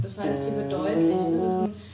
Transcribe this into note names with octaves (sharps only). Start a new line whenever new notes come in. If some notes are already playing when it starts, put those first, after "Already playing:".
D#3
C#3
D#3
E3
F#3
E3
F#3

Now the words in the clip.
Das heißt, hier wird deutlich, ne, dass ein